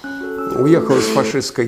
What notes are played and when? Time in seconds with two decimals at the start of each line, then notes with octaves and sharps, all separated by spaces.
0.04 C#4 F#6
0.21 F#4 A4
0.38 C#4 E6
0.56 F#4 A4
0.73 A3
0.90 E4 A4
1.07 A3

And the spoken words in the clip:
Уехал из фашистской